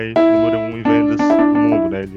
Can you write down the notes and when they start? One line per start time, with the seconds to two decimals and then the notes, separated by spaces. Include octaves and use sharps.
0.16 E4
0.85 D4
1.19 D4
1.30 E4
1.39 D4
1.55 D4
1.72 E4